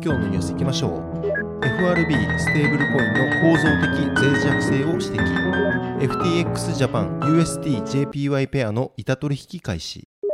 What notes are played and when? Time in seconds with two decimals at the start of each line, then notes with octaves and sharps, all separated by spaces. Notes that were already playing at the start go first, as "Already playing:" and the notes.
Already playing: E3
0.10 F2 G6
0.35 F#1
0.61 E3
0.85 E2
1.11 E3
1.37 G#3
1.62 A3 A6
1.79 A#6
1.87 E2
1.96 B6
2.13 E1 A#6
2.30 A#6
2.39 E1
2.47 B6
2.64 A#3 B6
2.80 A#6
2.89 A#2
2.99 A6
3.15 D3 A#6
3.32 A#6
3.40 F#3
3.55 A6
3.66 F2 G#6
3.83 G6
3.92 C#3
4.16 G#2 F#6
4.34 A#6
4.42 A#1
4.51 A#6
4.67 G3
4.94 G3
5.18 F2 A6
5.36 A6
5.45 F#3
5.53 G6
5.70 B2
5.95 G#3
6.10 E6
6.20 A#1 D#6
6.46 A#1
6.72 C#3
6.97 E3
7.22 C#3 E6
7.47 C#3
7.73 A3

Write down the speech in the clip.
今日のニュース行きましょう。FRB ステーブルコインの構造的脆弱性を指摘。FTX ジャパン USD JPY ペアの板取引開始。